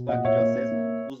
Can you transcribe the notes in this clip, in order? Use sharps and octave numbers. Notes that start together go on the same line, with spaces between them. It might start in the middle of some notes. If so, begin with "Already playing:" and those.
Already playing: B2
A#2 D#5 F#5
A#2 C#5 E5
A#3
A#3
A#3